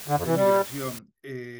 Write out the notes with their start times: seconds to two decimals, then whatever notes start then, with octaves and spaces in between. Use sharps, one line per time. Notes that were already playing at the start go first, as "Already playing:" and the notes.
0.08 D3
0.17 F2
0.26 E3
0.35 G3